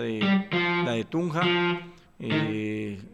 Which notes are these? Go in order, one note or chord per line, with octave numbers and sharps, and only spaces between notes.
G3
F3
F3
D#3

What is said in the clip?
de, la de Tunja, eh,